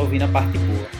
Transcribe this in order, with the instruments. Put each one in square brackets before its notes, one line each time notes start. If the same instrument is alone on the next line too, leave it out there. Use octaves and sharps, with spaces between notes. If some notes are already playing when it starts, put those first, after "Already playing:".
Already playing: [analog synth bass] F#2
F#2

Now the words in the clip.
ouvir na parte boa.